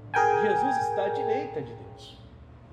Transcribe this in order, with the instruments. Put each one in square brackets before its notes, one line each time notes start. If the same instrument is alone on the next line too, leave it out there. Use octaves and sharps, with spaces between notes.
[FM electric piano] G#4 A#4 G5 G#5